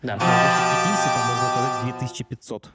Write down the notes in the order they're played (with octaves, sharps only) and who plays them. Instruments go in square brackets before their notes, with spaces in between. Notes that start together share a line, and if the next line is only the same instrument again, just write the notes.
[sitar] B2 F3 [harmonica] G4 G5 D6